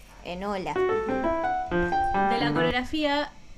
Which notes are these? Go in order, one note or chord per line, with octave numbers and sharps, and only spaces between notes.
F#4
A4
C4
E4
F#5
F3
G5
G3
D3
E3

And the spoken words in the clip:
en olas. De la coreografía,